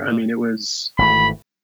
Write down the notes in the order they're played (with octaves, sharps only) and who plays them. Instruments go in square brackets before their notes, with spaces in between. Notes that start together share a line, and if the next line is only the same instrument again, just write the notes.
[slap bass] G#1 E3 A3 [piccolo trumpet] B5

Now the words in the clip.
Really? I mean, it was